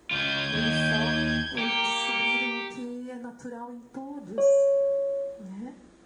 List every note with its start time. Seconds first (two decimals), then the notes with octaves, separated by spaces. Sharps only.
0.11 C#2 F4 G6 G#6
0.53 D#2
1.58 A#3 G4 C#7
4.38 C#5